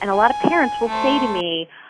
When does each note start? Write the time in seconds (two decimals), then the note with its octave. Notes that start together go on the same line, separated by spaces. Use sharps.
0.12 G#5
0.88 A3 C5